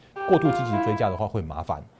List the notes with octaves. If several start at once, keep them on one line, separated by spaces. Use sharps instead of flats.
G4
F4
E4